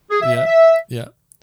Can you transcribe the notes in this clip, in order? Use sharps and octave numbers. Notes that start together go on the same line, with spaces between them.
G#4
E5
E5
E5